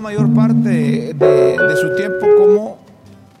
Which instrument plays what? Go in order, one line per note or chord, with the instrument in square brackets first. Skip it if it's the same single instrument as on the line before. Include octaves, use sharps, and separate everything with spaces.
[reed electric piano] D3 A3 A#3
F#4 A4 C5 C#5 E5
F#4 C#5 F#6
G#4